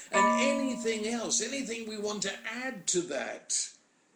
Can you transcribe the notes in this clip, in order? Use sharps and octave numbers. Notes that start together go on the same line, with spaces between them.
A#3 D#5 B5 D6 A6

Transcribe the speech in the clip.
And anything else, anything we want to add to that,